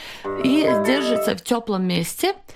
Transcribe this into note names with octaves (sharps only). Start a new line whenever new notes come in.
G2
E5
D#4
E4
A4
D#5
E5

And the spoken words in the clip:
и держится в теплом месте.